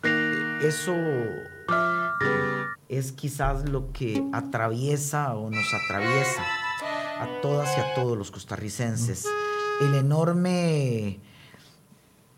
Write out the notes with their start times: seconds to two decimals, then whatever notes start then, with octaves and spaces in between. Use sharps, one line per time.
0.03 D#3 A#3 F#6 A#6 C7 F7
1.68 F3 E5 D6 F6
2.21 C#3 G3 B3 A6 A#6
3.44 D#1
4.15 C#4
5.54 E6 B6 D7
5.96 F4 F#4 C5 A#6 C#7
6.39 A5 B5 E6 A6
6.81 D4 D#5 E5
7.23 B3
7.61 C5 F#5 G#5
9.24 G#4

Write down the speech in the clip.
eso es quizás lo que atraviesa o nos atraviesa a todas y a todos los costarricenses. El enorme,